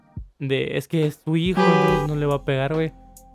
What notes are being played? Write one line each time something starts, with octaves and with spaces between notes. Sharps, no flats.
F#3 G4 G#4 B4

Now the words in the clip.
de, es que es tu hijo, entonces no le va a pegar, güey.